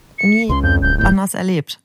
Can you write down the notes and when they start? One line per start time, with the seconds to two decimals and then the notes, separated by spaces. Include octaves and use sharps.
0.18 C#7
0.49 C#2 C#3 C6
0.63 F2 G6
0.82 D1 G6
0.99 G1 A2 G6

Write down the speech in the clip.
nie anders erlebt.